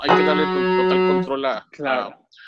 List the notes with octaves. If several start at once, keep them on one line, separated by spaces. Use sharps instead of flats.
F#3 F#4 G#4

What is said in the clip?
hay que darle to total control a, claro.